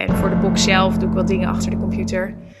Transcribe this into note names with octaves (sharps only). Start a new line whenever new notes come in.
F#1 F3 A3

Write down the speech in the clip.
En voor de box zelf doe ik wat dingen achter de computer.